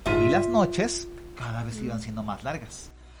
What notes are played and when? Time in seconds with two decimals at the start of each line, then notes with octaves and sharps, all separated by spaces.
0.06 G1 G#2 F4 E5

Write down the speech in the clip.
y las noches cada vez iban siendo más largas.